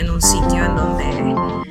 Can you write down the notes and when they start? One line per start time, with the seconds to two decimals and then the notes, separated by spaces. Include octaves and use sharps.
0.23 G2 A5
0.42 F3 C4
0.61 G2
0.80 F3 C4
0.99 F2
1.18 C3 A3 C4
1.37 F2 C6